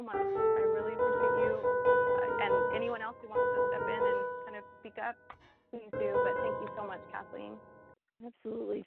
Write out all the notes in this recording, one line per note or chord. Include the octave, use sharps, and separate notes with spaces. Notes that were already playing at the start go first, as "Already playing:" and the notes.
G4
A4
A4
A#4
B4
A#4
B4
B4
C5
B4
B4
B4
A#4
B4
C5
B4
B4
A#4
B4
C5
B4
C5